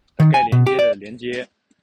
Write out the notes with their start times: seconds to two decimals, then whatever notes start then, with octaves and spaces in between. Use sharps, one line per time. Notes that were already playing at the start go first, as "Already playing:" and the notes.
0.20 D#3
0.34 G#5
0.52 B2
0.67 G4
0.79 D5